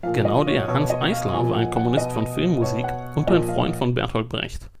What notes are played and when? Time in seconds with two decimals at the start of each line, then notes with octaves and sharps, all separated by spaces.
0.03 A#2 F3 F5
0.25 D#5
0.47 C#5
0.68 B2 C#5
0.90 D#5
1.12 F5
1.33 A#2 F3 G#5
1.55 F#5
1.76 F#5
1.97 B2 D#5
2.62 B2 C#5
2.84 F#5
3.27 A#2 F3 D#5
3.49 F5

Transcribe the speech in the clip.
Genau der Hans Eisler war ein Kommunist von Filmmusik und ein Freund von Bertolt Brecht.